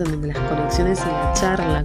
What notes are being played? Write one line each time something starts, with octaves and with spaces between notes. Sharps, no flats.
C3 A#3 F4
F3 C4 F4
F3 C4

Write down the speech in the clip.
en donde las conexiones y la charla